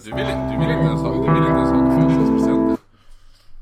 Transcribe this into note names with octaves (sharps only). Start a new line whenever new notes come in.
C2
C2
E3
E3
C3
E3
C2
C3
E3
A3
E4